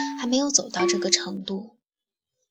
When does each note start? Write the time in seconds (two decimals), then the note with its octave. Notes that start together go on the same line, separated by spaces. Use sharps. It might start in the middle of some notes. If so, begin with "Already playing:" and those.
Already playing: C#4
0.80 F4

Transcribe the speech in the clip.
还没有走到这个程度。